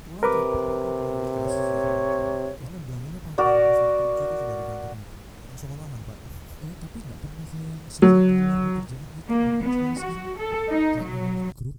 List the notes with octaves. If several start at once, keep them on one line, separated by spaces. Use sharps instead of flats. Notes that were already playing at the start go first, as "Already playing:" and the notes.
C3 A#4 B4 D6
C#5
F#4 A#4 D5
F#3
A#3
B3
F#4
A4
D#4
F#3